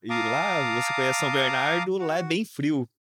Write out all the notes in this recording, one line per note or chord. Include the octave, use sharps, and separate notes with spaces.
F5 A5 A#5 D6 D#6
F#4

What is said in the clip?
E lá, você conhece São Bernardo, lá é bem frio.